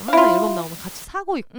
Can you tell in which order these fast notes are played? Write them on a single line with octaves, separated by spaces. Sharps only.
F5 E4 F4